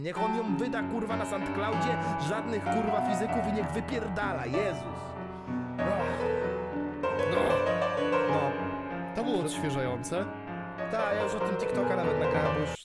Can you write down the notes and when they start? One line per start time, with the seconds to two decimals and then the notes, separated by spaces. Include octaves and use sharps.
0.16 F#3 G5 A5
0.47 C#3
0.79 F#2
1.10 F#2
1.41 G2
1.73 E3
2.04 E3
2.35 G2
2.66 F#3 F5 G5
2.87 E5 F#5
2.98 B2
3.08 D#5 F5
3.28 E2 E5 F#5
3.60 E2
3.91 D#3
4.22 C3
4.53 F#3 D5 E5
4.85 F2
5.16 F#3
5.47 B2
5.78 E2 C#5 D#5
5.99 A#4 C5
6.09 E2
6.20 A4 B4
6.41 F#3
6.72 D3
7.03 G2 A#4 C5
7.19 B4 C#5
7.35 G2 A#4 C5
7.50 C5 D5
7.66 F3 C#5 D#5
7.81 C5 D5
7.97 D3 B4 C#5
8.12 A#4 C5
8.28 F#2 G#4 A#4
8.59 F#2
8.90 F3
9.22 D3
9.53 F#2
9.84 F#2
10.16 G#2
10.47 F3
10.78 F3 C#5 D#5
10.99 C5 D5
11.10 G#2
11.20 A#4 C5
11.40 F#3 A#4 C5
11.52 A#4
11.61 A4 B4
11.72 B2
11.82 G#4 A#4
12.03 E2 A4 B4
12.24 A#4 C5
12.34 E2
12.45 C5 D5